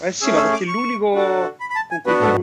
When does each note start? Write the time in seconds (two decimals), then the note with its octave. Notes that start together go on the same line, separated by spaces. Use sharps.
0.21 A3 C#4 G#4 E6
0.37 E6
0.53 D6
0.68 C#6
1.14 D4 F#4 A4
1.60 B5
1.70 B5
1.76 A5
1.91 G#5
2.06 B3 D4 F#4 B4
2.21 A4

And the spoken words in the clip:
Eh sì, ma perché l'unico con quel tipo Mm.